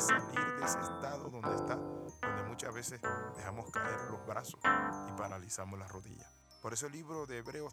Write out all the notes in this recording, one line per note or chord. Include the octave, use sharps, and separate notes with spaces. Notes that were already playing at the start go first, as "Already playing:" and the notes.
Already playing: B1 A2 E3 G3
A3 C4
B3
F2 E3 A3
G1 F2 D3
F2 D3 G3 B3
B1 B2 G3 A3
A3
C2 B2 G3 B3
G2 D3 G3 A3 C4